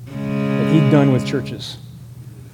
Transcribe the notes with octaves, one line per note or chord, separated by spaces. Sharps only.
C#3 G#3